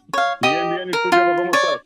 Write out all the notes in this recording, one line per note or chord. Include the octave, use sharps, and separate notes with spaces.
C#5 F5
G4 D#5 D#6
A#4
F4
C#5 D5